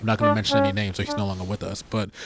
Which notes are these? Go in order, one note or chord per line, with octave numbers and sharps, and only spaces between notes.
D4
C#4
D4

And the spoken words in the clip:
I'm not going to mention any names, so he's no longer with us. But